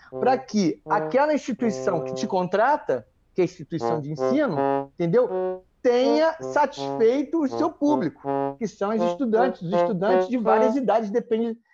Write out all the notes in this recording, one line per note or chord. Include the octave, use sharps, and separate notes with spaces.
C3
D#3
C3
A#2
C3
C#3
F#3
A#3
C3
C#3
A#2
C3
C#3
F3
F#3
F3
F#3
A3